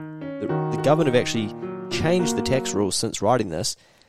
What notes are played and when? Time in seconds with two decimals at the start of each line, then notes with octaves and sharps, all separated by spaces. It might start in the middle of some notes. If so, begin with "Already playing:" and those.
Already playing: D#3
0.21 C#4
0.49 D#3 F#4
0.78 F#4
1.06 D#4
1.35 A#2
1.62 F#3
1.91 A#2
2.19 A#3 F#4
2.48 F#3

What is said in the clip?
The, the government have actually changed the tax rules since writing this